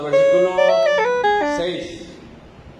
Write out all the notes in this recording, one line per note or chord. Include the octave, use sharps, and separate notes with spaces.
C#5
D5
E5
D5
A4
B4
G#4
D4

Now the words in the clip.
Versículo 6